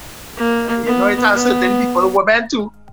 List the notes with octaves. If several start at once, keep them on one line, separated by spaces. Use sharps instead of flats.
A#3
B3
B3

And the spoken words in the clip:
You know, you know it has certain people, women too,